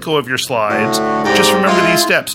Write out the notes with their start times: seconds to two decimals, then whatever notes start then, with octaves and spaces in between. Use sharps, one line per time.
0.70 A2 D3 F#4
1.24 G#2 C3 C4 G4 D5 A#5
1.66 G#3 E4 F4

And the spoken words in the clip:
go of your slides, just remember these steps.